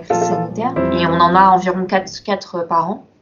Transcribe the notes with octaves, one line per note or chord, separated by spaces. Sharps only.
A#2 F3 F4 A4
F4 A4
F4 A4
F2 E3 G3 C4 E4